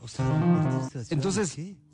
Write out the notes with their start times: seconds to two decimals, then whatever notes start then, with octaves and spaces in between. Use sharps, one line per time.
0.19 C3
0.31 D#3
0.42 F3
0.54 D#3
0.65 C3